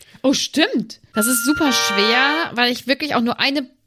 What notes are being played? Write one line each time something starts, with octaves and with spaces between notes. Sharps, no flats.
F6
A#4 D5 G5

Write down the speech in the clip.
Oh, stimmt. Das ist super schwer, weil ich wirklich auch nur eine,